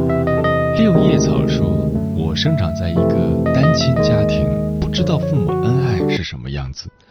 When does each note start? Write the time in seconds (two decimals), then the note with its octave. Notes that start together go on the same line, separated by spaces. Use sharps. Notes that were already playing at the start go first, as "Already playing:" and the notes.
Already playing: E2 C3 E3
0.10 E5
0.27 D#5
0.44 D#5
0.94 D2 C3 D#3 G#3
1.95 F#2 D3 F#3 A3
2.46 E5
2.96 F2 C3 E3 A3
3.46 D#5
3.63 D#5
3.81 E5
3.96 D#2 D#3 G#3 D#5
4.98 F#2 D3 F3 C#5
5.11 D#5
5.23 C#5
5.36 G#4
5.49 F#4
6.00 D3 G3